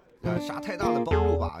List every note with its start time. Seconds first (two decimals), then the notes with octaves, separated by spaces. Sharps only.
0.24 B2 F3
0.36 D4
0.80 A#3 F4 G#4
1.11 E2 G#4 A4